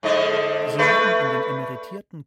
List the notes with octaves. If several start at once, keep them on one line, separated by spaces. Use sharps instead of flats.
G#2 D3 D#5
A3 B4